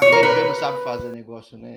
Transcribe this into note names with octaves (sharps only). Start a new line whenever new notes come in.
C#5
A#4
B4